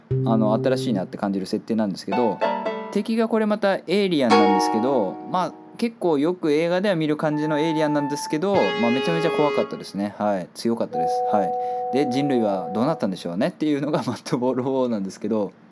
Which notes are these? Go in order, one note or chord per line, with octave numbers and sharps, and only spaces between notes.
C3
B3 F#5 A5
G3 A#3 D5 E5 A5
G3 A3 E5
D#4 F#4 A#4 G#5
A5
C#4 G#4
B4 F#5